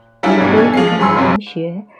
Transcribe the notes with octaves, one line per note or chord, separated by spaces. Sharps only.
F#3 G3 D4 E4 F4 G#4
G#1 G2 B2 D#3 E3 G3
C#4 A4 G#5
F3 G#3 C7
G1 F#2 G#4 B5 C6 E6
B1 F2 C3 F#3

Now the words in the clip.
有一个老同学